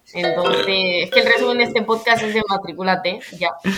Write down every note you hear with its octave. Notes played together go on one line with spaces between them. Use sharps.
B4 D#5 E5 F#5
G4 B4 A#5 E6
C5
G#4
C7